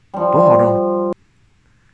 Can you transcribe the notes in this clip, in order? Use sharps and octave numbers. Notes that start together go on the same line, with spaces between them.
F3 G3